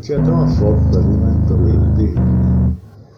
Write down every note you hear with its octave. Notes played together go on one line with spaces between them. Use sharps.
A#1 D#3 B3
D#2 G#2 C3
D#2 B2 F#3